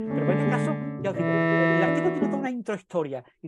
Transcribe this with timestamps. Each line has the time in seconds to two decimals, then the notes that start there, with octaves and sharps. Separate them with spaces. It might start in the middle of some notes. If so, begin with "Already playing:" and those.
Already playing: A3
0.10 D3 C#4
0.28 G#3
0.46 G#3
0.62 A3
0.80 C#4
0.98 B2
1.16 E3 D5
1.33 G#4
1.51 G#4
1.69 F#4
1.86 D4
2.04 F#4
2.21 G#3